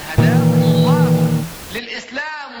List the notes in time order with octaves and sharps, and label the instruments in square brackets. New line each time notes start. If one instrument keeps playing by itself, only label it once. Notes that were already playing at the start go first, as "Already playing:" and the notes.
[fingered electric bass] A#2 D#3 A#3 [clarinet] E3